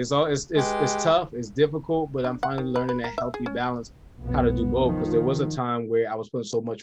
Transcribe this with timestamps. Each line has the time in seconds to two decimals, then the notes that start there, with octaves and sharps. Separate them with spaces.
0.56 G#3 G4 B4
2.24 D4
2.43 F#5
2.58 D#3
2.76 B4
2.89 B4
3.04 A#4
3.18 E5
3.34 G#4
3.46 C#4
4.19 F1 B1 B3
4.82 D#3 F3